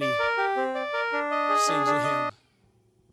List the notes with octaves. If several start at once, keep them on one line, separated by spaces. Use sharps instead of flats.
D5
A#4
G4
C4
D5
A#4
D4
D#5
G#4
D4
D4
D#5